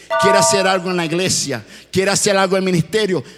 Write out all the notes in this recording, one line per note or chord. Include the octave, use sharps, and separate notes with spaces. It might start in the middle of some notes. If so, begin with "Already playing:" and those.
E5 A#5 D6 F#6